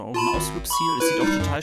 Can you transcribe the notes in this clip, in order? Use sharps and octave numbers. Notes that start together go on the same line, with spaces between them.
F4 A5 B5
G#1
B5 C#6
E4 B4
G3 D#4
F#2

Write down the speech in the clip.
auch ein Ausflugsziel. Es sieht auch total